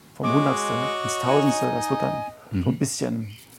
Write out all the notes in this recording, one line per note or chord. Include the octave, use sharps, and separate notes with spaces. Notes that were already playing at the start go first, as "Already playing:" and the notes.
G#3 F#4 C#5 D#5 D6
D#4 G#5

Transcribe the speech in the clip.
vom Hundertste ins Tausendste. Das wird dann mhm. so ein bisschen